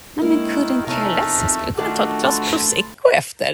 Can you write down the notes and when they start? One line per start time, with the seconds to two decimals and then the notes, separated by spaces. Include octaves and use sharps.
0.22 D#3 G#3 A#3 D4 E4 A#4
0.87 F2 C3 A3 B3 C#4 D#4 A#4 A#5
1.77 D#3 F3 A3 D4 F#4 D6
2.23 B5 C6 A6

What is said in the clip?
nej men couldn't care less, jag skulle kunna ta ett glas prosecco efter.